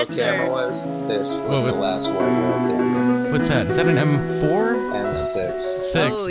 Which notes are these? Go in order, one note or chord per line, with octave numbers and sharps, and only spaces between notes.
E3
C#4
E4
C#4
E3
C#3
C#3
C#3
E4
E4
G#3
C#3
C#3
E4
B2
E4
B2
B2
B2
B3
B3
B3
E3
E3
F#4
E3
F#4
E3
F#4
F#4
B3
B4
F#4
E5
E5
E5
F#4
C#5
C#5
B2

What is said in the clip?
answer. camera was? This was What the last white whale camera. What's that? Is that an M4? M6. Six. Oh, M6.